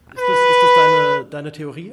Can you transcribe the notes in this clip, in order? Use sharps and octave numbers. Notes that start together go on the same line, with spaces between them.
B4